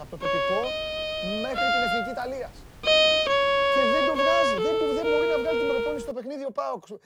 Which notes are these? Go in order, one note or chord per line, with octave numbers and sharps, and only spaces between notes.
C#5
D#5
F5
D#5
C#5
C#5
A4
A#4
A#4